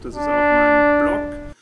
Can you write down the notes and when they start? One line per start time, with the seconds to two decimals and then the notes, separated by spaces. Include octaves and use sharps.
0.12 D4